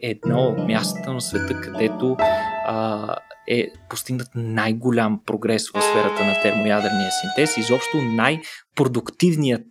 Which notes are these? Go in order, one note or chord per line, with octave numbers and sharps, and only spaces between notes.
C#3 F3 E4 A#4
E3 F#3 G#3 D4
E5
F#2 E3 D#4 F#6 G#6 D7
F#3 A3 D4 D#4
E5 A5
G#3 A4
E5
F#5
A#4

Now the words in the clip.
едно от мястата на света, където а, е постигнат най-голям прогрес в сферата на термоядрения синтез. Изобщо най-продуктивният